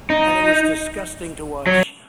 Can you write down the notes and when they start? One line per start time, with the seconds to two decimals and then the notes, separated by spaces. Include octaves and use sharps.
0.10 D#4
1.67 F#3